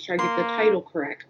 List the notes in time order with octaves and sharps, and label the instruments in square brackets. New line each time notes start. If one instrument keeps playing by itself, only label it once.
[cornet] A#3 [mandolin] C6